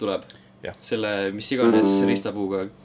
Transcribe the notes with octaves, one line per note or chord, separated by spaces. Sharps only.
A#2
A2
G2